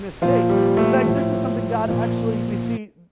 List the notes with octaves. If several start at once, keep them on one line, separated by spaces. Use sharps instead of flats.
A#2 F3 F4
G3
A3
A2 F3
A#2 F3